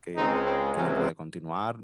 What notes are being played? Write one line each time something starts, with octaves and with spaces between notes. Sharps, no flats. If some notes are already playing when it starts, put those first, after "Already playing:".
C#2 C#3 G#3 C4 D#4
C4
C#2 C3 F#3 C4 C#4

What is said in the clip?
que, que no puede continuar.